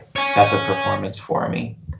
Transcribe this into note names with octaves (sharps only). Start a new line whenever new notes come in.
C#5 G#5